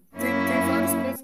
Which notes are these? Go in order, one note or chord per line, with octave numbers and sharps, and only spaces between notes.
F#2 A#3 C#4 E4